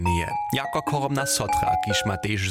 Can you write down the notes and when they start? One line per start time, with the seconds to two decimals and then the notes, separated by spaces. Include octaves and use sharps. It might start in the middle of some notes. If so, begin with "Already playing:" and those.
0.06 A#5
0.31 G#5
0.65 F5
0.87 D4
1.19 C#5
1.49 G#5
1.67 F#5
1.90 C5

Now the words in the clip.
nie. Jako koromna sotra, kiż ma też